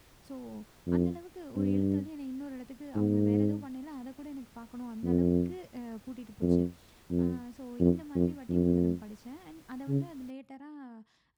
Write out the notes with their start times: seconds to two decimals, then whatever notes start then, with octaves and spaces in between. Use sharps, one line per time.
0.87 F2
1.56 G2
2.95 G#2
5.04 F2
6.42 F2
7.11 F2
7.80 F2
8.15 F2
8.49 F2
9.88 C#3